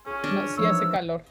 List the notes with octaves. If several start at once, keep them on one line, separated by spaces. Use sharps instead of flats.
C#4 F4 G#4
D4
E3 F3 D#4 C#5 E6